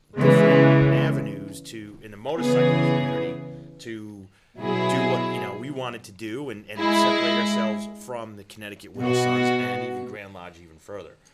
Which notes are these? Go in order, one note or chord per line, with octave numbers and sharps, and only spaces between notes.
C#3 E3 G#3 B3
C#3 E3 B3 G#4
B2 F#3 E4 G#4
G#3 E4 G#4
B2 B3 F#4